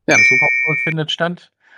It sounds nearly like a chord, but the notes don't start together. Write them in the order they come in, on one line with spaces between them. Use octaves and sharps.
D7 C#7 A#6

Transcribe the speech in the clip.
Ja. Der Super Bowl findet statt.